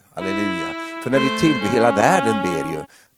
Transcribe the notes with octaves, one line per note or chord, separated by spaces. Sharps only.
E4
A3 C5
C#4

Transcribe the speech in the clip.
Halleluja. För när vi tillber, hela världen ber ju.